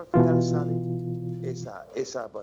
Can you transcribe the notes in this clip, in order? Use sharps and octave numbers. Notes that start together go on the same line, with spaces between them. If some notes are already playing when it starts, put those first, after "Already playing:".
B2 E3 F4